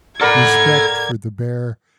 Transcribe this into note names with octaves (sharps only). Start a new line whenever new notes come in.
A4 A#4 D5 F#5 B5 G#6